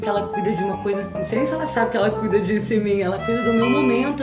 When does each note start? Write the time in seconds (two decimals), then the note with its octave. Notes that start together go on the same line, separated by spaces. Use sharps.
0.02 A4
0.33 G#5
0.58 G#5
0.93 D5
1.15 D#5
1.36 C5
1.60 A#5
1.77 B4
2.12 A4
2.31 A5
3.20 E5
3.62 G4 C6 D7 D#7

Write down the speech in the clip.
que ela cuida de uma coisa, não sei nem se ela sabe que ela cuida disso em mim, ela cuida do meu momento